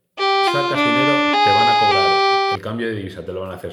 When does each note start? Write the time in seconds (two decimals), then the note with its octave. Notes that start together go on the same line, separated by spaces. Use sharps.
0.18 G4
0.47 F4
0.76 D4
1.33 G#4
1.91 G4